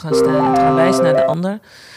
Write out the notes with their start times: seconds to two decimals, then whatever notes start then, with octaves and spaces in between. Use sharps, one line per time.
0.11 C3 A#4
0.32 D5
0.40 A5
0.46 G5
0.54 F5
0.76 E5
0.97 C5
1.15 E5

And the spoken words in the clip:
gaan staan en te gaan wijzen naar de ander.